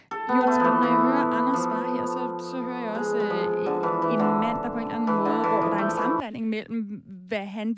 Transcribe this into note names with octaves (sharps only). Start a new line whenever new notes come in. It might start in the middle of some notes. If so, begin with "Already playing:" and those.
A4
B3
B3
A3
E3 F3
E3
F3
G#3
G#3
F3
D3
E3
E3
D3
E3
D3
E3
F3
A3
E3